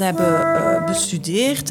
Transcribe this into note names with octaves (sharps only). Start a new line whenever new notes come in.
E4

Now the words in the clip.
hebben uh, bestudeerd